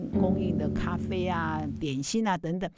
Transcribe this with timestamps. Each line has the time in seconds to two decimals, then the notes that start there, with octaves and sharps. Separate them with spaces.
0.13 F#1 D2 G3